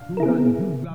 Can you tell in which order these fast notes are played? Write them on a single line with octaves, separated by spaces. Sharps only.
A#4 E4 G#4 C4 B3